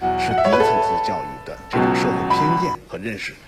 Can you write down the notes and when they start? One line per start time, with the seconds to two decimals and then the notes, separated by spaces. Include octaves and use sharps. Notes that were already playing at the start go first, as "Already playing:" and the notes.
Already playing: E2 B2 F#3 F#4
0.31 F#5
0.38 E5
0.45 C#5
0.53 B4
0.60 A4
1.73 C#2 B2 F#3
2.30 B5